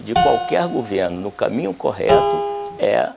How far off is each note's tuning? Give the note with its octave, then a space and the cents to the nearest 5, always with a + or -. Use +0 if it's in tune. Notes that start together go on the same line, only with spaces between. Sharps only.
F4 +35 F#5 +0
E4 +45 G#4 -35